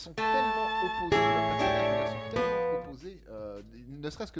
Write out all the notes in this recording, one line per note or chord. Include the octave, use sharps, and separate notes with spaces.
A3 A5
A2 E3 E4 G#4 C#5
D4 E4 G4
F3 B3 B4